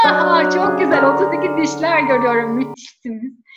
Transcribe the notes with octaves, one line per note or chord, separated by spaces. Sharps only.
F#3 D4 D#5
C#3 G#4
D3 A#4
B5 D6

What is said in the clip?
Aa, çok güzel. 32 dişler görüyorum. Müthişsiniz.